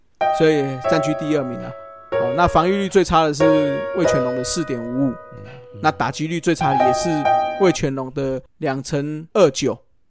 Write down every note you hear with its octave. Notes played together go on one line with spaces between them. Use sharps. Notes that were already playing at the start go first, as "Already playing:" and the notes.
D#5 G5
C#5 E5
A#4 C#5
A#4 C#5
B4 D#5
G5
G#5
D#5 G5
D#5 G5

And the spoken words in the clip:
所以占据第二名啊。好，那防御率最差的是魏全龙的四点五五，嗯那打击率最差的也是魏全龙的两成二九。